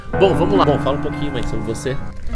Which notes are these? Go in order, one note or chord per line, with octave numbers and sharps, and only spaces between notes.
E2 E3
D3
C#3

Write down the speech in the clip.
Bom, vamos lá. Bom, fala um pouquinho mais sobre você.